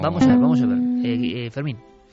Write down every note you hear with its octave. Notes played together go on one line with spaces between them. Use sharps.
C4
B3